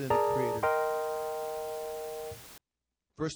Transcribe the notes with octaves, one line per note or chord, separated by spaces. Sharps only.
G#4 A#4 D5 A5 A#5
A#4 D#5 G5 C6